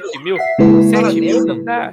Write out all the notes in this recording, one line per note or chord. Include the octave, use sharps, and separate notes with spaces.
E5 F#5 B6 C7
C#3 G#3 A#3 E4 B4